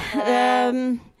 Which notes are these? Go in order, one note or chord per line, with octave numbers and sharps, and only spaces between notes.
G#3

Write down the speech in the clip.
Um,